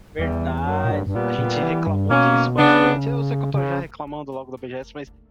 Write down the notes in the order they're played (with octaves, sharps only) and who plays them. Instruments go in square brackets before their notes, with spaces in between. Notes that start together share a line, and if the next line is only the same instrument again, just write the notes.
[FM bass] E2 [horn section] E3 G3
[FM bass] F#2 [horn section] F#3 A#3
[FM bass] A#2
G2
G2
[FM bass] A#2 [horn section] G3 B3
[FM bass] A#2
E3
G2
[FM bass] B2 [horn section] A#3 C#4
[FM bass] C#3 [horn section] B3 D4
[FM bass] C#3